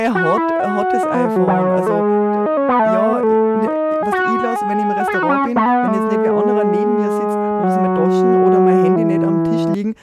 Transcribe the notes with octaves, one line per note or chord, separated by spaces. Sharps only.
F#4
E4
F#4
D#4
B3
A3
F#3
F#3
A3
G#3
D#4
C#4
B3
A3
B3
A3
D#4
G#4
F#4
G#4
F#4
G#4
F#4
D#4
C#4
A3
B3
A3
G#3
F#3
E3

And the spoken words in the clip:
er hat, er hat das iPhone. Also, ja, ne, was ich lasse, wenn ich im Restaurant bin, wenn jetzt nicht wer anderer neben mir sitzt, dann lasse ich meine Taschen oder mein Handy nicht am Tisch liegen.